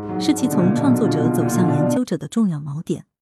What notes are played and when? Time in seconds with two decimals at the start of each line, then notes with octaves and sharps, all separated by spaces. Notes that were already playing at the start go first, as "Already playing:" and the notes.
Already playing: G#2
0.09 F#3
0.15 G#2
0.37 D4
0.42 D3
0.51 B2
0.59 A#2 D4
0.75 B2
0.81 F#3
0.92 D3
1.03 B2 F4
1.25 B2 F4
1.41 A#2
1.47 F4
1.52 D3
1.57 B2
1.69 D4
1.74 B2